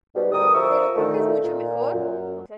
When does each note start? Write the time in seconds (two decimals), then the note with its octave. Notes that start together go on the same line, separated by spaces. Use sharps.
0.15 G#2 B2 G3
0.32 D2 G3 A#4 D#6
0.53 F2 F3 A#4 E5 C#6 E6
0.96 A#2 D3 D#3 A3
1.43 A#2
1.93 F#2